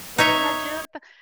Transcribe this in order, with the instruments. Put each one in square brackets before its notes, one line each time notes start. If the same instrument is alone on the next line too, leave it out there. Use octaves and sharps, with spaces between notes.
[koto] D#4 C#5 E5